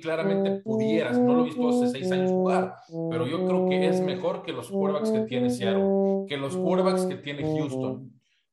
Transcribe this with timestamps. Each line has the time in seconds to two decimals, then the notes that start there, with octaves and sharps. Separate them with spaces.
0.22 G3
0.66 A3
1.11 B3
1.57 B3
2.01 F#3
2.92 E3
3.36 F#3
4.72 G3
5.01 A3
5.32 B3
5.61 G3
6.51 F#3
7.41 D#3
7.70 C3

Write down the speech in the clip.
claramente pudieras, no lo he visto hace seis años jugar, pero yo creo que es mejor que los quarterbacks que tiene Seattle, que los quarterbacks que tiene Houston.